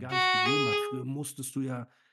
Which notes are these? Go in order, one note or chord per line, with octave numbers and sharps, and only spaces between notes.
F#4
G#4